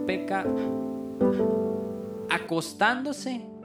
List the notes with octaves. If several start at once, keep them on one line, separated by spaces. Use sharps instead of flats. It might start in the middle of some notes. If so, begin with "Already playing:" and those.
Already playing: B3 D4
A3 C4
G3 B3
A3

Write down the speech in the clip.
peca acostándose.